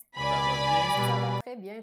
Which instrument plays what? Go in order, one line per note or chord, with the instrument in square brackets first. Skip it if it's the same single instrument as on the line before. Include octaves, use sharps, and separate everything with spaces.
[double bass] C#2 [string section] D5 G#5 B5
[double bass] B2 G3